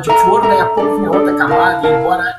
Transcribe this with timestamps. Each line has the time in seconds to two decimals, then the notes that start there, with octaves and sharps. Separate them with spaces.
0.07 A4 E5 A#5
0.43 A4 E5 A#5
0.77 D4 A4 D5
1.13 D4 A4 D5
1.48 E4 A#4 F5 A5
1.83 E4 A#4 F5 A5